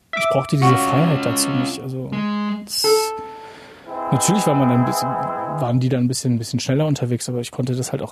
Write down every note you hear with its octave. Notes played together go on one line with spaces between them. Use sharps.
E5 D6
C#4 F4 F#4
G#3
A4
E3 C4 D#4 E4 G#4